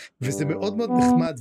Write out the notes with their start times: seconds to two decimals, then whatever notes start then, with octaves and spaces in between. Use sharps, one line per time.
0.22 G2
0.89 B3